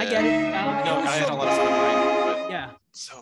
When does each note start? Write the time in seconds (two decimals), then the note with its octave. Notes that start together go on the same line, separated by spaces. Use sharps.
0.16 D2 D#4 E5
0.63 D3 C#4
1.43 C4 C#4 E4 F4 G#4 D#5